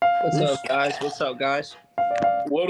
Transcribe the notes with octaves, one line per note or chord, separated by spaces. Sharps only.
F5
F5
D5
F5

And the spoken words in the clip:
What's up, guys? What's up, guys? What